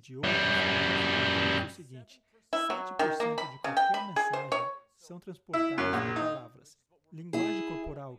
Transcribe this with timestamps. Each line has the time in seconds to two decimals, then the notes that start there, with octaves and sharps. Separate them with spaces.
0.24 F#2 G3
2.53 E4
2.70 F#3
2.99 D#3
3.20 A#3
3.38 B5
3.64 C#3
3.77 G5
3.94 B5
4.16 G#4
4.33 C5
4.52 C#5
5.53 E4
5.78 F#2
5.93 A#1
6.16 D#4
7.33 E4 G#4